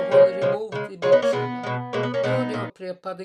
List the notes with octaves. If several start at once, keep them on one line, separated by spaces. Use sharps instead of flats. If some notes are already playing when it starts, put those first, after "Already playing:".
Already playing: A#3 C#4
C#3 F3 G#3
C#3 F3 G#3
C#3 G#3
C#3 G#3 C#4 F4
B3 D#4
A#3 C#4
B2 G#3 B3
B2 G#3
B2 G#3 A#3
B3
A#3 C#4
B2 G#3 B3 D#4
A#2